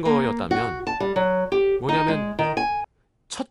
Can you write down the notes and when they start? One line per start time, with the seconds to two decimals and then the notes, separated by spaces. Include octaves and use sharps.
0.05 A#3
0.51 F#4
0.87 A5
1.00 G3
1.16 F#3
1.52 G4
1.89 D#4
2.08 G#3
2.39 D#3
2.57 G#5